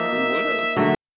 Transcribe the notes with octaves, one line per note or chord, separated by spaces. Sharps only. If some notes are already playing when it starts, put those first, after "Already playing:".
Already playing: F3 A#3 D#4 E5
D3 F#3 A3